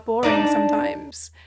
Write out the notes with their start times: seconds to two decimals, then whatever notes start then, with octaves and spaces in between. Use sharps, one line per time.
0.23 D4 D#4 D5